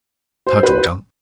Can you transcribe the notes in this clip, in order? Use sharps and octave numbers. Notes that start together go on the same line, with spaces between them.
C5
B4